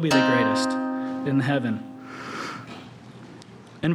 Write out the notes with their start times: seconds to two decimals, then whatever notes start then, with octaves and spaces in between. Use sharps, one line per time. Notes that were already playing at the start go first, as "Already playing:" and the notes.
0.11 C4 D#4 F4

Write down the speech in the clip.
be the greatest in heaven. In